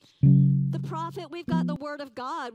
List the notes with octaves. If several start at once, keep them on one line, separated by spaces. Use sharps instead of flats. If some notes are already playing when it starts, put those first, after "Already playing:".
C#3 F#3 C#4
F3 B3